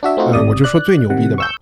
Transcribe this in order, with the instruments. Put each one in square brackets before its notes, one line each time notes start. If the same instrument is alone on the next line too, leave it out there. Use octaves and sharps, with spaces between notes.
[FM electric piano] D4 F#4 E5
A3 C4 D#4 F4 F#4
G#1 C3 D5 D#6
D5 F#6
C3 D#3 F#5
C#6 E6 G6